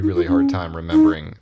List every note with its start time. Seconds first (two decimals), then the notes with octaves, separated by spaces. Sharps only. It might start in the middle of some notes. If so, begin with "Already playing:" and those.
0.03 D#4
0.16 F4
0.28 C#4
0.92 D#4